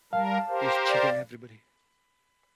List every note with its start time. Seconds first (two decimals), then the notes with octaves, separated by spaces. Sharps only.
0.13 G3 A#4 F5 A5
0.49 G4 A#4 C5
0.89 D5